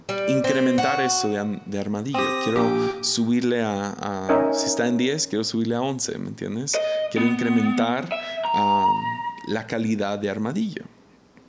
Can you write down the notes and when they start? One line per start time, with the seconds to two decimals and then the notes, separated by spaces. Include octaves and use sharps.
0.09 G3
0.44 C4
0.78 F#4
2.14 C4 G4 D#6 A#6
2.56 A#1 G4 G5 D6
4.29 C#4 D#4 A#4 D#5 E5 G5
6.75 D#5
7.17 B3
8.12 E5
8.45 A#5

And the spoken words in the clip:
incrementar eso de, armadillo. Quiero subirle a, si está en 10, quiero subirle a 11, ¿me entiendes? Quiero incrementar la calidad de armadillo.